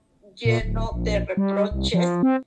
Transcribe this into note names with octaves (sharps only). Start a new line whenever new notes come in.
A#2
D1
A#1
G3
C2
F3
C4